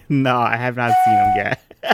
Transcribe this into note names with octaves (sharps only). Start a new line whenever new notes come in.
F#5